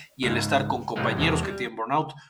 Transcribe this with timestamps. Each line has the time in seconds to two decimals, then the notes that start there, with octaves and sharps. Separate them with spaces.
0.23 C#2 G#2
0.96 A2 C3 F#3 G#3 A#3
1.17 E2 C3 G#3 A4
1.43 G3